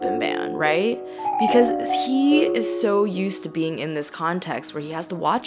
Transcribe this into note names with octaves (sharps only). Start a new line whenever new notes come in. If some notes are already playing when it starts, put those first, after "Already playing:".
Already playing: D4 F4 A4 C5 F#5
F#4 B4 D5
A5
G#5
G5
F#5
D4 F#4 B4 D5 F5
F#5
F4 G#4 C#5
D#4 F#4 B4